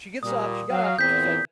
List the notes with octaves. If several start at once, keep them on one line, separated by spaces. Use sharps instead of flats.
A#2 G3 D#6
F#3 F5
E2 A#2 C4 G6 B6